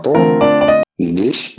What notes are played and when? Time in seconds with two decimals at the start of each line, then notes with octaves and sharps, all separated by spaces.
0.14 D3 A3 C4 F4 A#4
0.41 D4 D5
0.61 D5
0.68 D#5